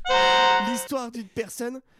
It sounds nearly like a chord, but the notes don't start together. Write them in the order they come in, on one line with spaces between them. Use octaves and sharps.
F#5 C5 A#5